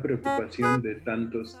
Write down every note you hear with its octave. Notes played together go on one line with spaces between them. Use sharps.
C#4
G#4 B4